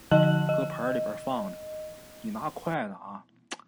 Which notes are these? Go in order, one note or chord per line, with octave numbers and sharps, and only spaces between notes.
D3 F3 D#5 A5 F#6 F#7
D#5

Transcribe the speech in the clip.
搁盘里边放着，你拿筷子啊。